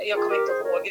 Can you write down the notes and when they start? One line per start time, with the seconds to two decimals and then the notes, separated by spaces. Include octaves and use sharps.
0.14 D#3 F4 G#4
0.30 G4 A#4
0.36 D#3
0.47 G#4 C5
0.58 F2
0.63 A#4 C#5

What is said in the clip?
jag kommer inte ihåg